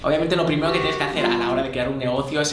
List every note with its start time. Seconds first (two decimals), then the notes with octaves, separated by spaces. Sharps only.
0.24 E3 F3
0.62 D3 F#4 G4
1.14 G3 B3 F4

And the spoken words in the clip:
Obviamente lo primero que tienes que hacer a la hora de crear un negocio es